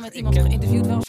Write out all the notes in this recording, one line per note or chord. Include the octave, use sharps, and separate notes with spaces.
C2
G2 A#2